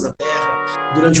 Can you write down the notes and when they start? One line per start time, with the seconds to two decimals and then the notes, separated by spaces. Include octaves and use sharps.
0.21 D3 F#3 B3 F#4 A#4
0.73 F4 G#4